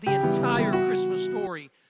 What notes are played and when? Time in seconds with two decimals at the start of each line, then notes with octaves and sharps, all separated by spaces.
0.06 C#3 G4
0.23 E3 G3 B3
0.39 C#3
0.57 E3 G3 B3
0.73 F#4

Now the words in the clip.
The entire Christmas story.